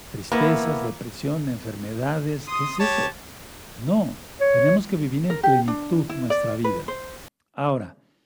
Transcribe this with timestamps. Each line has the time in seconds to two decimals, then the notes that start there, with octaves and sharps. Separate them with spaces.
0.32 A2 A#3 B3 E4
2.48 C6 D#6
2.79 G4 C#5 A5
4.41 C#5
5.30 A#4
5.43 G4
5.68 D4
6.09 E4
6.30 D5
6.64 B4
6.88 C5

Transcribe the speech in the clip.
tristezas, depresión, enfermedades, ¿qué es eso? No, tenemos que vivir en plenitud nuestra vida. Ahora,